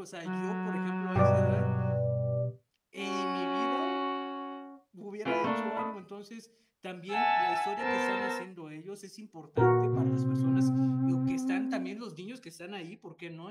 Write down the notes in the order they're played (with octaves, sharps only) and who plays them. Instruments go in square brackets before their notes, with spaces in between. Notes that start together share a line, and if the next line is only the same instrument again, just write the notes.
[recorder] F#3
[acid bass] G2 [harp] B2 G3 [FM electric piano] G4 D5
[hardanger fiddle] C#4 F#4
[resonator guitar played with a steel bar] E3 F4 B4
[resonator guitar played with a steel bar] A3 D4 [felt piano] A#3
[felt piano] B5 D#6
[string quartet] E5 F#5 G#5 A5 E6
B3 A#4 C5 A5 E6
[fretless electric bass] A#2 [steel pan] F#4 A#4
[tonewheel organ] C3 [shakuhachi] C4